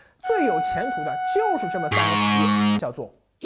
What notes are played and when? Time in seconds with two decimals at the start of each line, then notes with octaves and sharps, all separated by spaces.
0.23 F#5
1.92 G#2 C#6